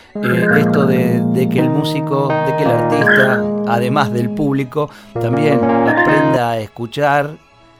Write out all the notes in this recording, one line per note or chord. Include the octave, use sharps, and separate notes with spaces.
G#3
F3
G#3
A#2 A#3
D#3 D#4
D#3 D#4
A#2 A#3
A#3
G#3
A#2 A#3
A#2 A#3
A#2 A#3
C#4
A#2 A#3
D#4
F4
D#3 D#4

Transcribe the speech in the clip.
eh, esto de, de, que el músico, de que el artista, además del público, también aprenda a escuchar